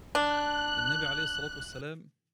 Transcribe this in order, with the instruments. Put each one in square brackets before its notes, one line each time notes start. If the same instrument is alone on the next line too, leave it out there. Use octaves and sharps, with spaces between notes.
[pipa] D4 [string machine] F#6